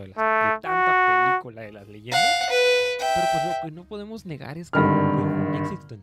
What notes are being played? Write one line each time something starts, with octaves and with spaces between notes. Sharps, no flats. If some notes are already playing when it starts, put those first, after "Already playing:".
A3
F#4
F5 F#5
B4
E5 G5
G#1 G2 D3 D#3 F6